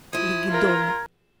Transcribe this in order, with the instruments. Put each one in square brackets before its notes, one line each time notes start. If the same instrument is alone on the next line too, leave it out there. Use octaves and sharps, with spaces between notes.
[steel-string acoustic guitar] F3 E4 [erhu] D#6 [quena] G#6
[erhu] F4 [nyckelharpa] A#4 A#5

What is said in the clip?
לגדול?